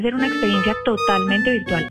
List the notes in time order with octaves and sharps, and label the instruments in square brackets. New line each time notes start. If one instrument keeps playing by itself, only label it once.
[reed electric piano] A#3 C#4 D4 [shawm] A4
[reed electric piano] C#2 B4 D#6
[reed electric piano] A#4 [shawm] D#6
[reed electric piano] G3 B3 C4 [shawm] A5
[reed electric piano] B3 F4 F#4 [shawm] C#5